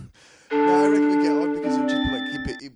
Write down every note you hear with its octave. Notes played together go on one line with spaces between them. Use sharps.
D4 A4
C4 D4
A6